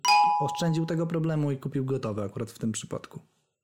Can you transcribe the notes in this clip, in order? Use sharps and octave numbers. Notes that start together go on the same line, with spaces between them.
G#5 B5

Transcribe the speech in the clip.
oszczędził tego problemu i kupił gotowy akurat w tym przypadku.